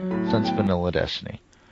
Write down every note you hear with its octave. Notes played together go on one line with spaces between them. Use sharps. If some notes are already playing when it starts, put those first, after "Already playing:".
Already playing: F#3
A2 B5
B3 A5
A2 G5